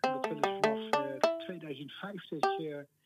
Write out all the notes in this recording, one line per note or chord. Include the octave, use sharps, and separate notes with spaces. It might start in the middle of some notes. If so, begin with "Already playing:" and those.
C4
A3
G3
A3
D4
E4
G4